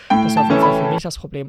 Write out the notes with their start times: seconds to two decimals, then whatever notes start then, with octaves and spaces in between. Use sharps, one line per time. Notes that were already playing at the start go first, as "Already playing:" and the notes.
0.10 A2 G5
0.37 A5
0.50 E3 A3 C#4
0.63 B5